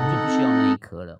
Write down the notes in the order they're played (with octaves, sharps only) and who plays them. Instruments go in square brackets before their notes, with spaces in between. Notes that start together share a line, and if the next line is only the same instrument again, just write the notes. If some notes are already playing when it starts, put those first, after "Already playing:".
Already playing: [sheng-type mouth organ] D#4 A4 D#5 F#5
[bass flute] C4